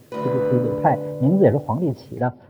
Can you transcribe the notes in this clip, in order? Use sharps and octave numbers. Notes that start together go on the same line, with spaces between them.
D2 B4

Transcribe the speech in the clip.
这个这个委派名字也是皇帝起的，